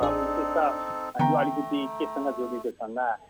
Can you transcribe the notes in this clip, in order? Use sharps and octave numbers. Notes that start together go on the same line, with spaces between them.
A1 C4 D4 D#4 G#4 A4
D3 E3 A3 B3 G5 A#5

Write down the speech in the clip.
विशेषतः यो अलिकति केसँग जोडिएको छ भन्दा